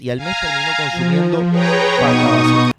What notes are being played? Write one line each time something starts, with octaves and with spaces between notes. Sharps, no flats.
F5 G#5 A#5
F3
G#4 B4 C#5 G5 A#5
B2 B3 D#4 C#6 D#6